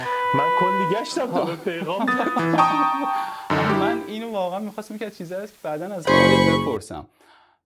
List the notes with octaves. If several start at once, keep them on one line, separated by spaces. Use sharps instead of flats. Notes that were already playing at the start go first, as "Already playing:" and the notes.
B4
B3 D#6 A6
E3
G5 A5 A#5 C#6 D#6
F#2 D3 D#4
E4 G4
F#1 G#4 C5 B5 C#6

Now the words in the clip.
من کلی گشتم تا به پیغام آه. من اینو واقعا می‌خواستم که چیزی هست که بعدا از خودت بپرسم.